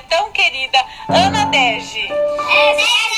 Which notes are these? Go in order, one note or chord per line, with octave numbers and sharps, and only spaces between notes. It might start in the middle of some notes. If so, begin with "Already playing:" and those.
F#1
A5
D5
D6
D5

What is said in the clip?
tão querida, Ana Dege. Essas